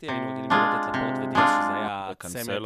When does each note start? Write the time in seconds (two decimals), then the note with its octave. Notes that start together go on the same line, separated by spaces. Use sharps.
0.08 C3
0.50 G#3 D4 F4
0.94 C3
1.35 G#3 D4 F4